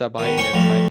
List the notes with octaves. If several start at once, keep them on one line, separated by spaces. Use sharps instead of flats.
B2 D#3
C#4 C5 G5 C#6
G2 F3 A3